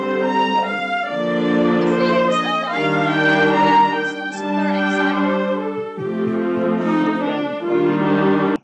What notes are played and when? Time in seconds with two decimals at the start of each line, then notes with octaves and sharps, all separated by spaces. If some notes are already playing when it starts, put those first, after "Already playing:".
Already playing: D3 G3 C4 C5
0.27 A#5
0.68 F5
1.08 D3 F3 A#3 D4 D5
1.91 C5
2.31 D#5
2.72 D#3 G3 D4 F5
3.13 G5
3.54 A#5
3.94 G5
4.35 G3 D4 A5
4.76 G5
5.17 C5
5.58 A4
5.98 F3 A3 C4 G4
6.40 F4
6.80 D#4
7.21 D4
7.62 D#3 G3 D4 F4
8.03 G4